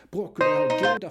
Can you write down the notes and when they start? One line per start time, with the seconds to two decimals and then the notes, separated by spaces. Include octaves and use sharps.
0.41 D#4 C5
0.70 D#4
0.83 F4 C5 G6